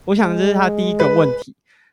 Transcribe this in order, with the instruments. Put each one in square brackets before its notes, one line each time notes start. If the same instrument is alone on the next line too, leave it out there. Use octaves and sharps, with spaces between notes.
[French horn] G#3
[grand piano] B4